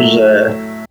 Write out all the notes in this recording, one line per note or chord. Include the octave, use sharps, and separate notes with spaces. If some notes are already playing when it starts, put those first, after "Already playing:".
Already playing: A2 F#3 A3 E5